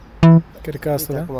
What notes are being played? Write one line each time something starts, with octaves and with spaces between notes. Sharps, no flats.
E3